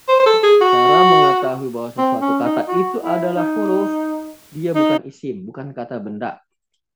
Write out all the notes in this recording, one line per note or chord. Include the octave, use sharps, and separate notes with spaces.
C5
C5
A4
G#4
F#4
C4
C#4
D#4
F#4
E4
D#4
D#4